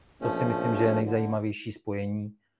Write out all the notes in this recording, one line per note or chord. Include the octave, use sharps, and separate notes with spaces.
A#1 F3 A3 C#4
D3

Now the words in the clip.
To si myslím, že je nejzajímavější spojení,